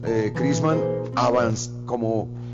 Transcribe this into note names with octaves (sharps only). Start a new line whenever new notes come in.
D#3 A5
D3 E3
E3 A#3 D#4 G#4 A#4 C5
C4
G2 A#3 A#4 C5